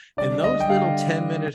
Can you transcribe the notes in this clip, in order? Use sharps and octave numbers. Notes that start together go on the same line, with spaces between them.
D3 G3 D5
D#5
G5
D3 G3 F5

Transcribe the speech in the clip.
and those little 10-minute